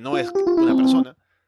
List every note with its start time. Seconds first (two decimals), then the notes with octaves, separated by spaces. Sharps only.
0.13 F4
0.35 G4
0.47 F4
0.57 E4
0.69 C4